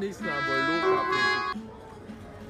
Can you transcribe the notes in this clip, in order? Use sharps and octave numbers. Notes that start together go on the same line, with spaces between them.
E4
F#4 C6
G#4